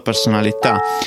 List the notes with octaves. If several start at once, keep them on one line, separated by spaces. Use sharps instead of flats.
A4 C#5
A4 F#5 G#5 A#5 E6 A#6